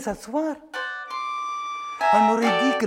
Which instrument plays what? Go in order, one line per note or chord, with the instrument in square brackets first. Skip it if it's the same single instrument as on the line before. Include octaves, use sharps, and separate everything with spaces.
[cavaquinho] C5 D5 F#5
[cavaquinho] C6 [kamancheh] D6
[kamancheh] E5 A#5 [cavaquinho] G#5
[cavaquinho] F#4 G#4 A4 [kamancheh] D5 G5